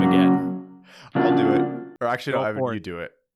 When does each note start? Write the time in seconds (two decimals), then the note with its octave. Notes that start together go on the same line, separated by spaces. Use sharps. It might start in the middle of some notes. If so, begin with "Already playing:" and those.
Already playing: C#3 F#3 A#3 C#4 F#4
1.15 C#3 F3 A#3 D4 F#4